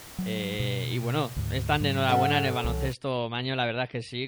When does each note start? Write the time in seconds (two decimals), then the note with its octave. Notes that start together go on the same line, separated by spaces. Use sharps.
0.18 F#3
0.59 B2
1.36 D2 G#2
1.80 G#2 F#3
2.09 C#4 A4 F#5
2.64 C2 E3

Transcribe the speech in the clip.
Eh, y bueno, están de enhorabuena en el baloncesto maño, la verdad es que sí,